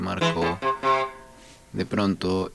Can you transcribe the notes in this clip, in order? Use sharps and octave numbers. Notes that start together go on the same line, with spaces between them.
E3 G#3
A2
C3
C3